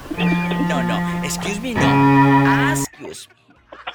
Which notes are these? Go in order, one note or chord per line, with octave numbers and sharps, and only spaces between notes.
F3
C#3